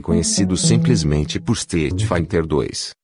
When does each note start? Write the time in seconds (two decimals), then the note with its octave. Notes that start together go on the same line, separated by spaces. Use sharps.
0.11 A3
0.37 F#3
0.63 E3
1.91 F#2
1.99 A2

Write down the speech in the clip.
conhecido simplesmente por Street Fighter 2.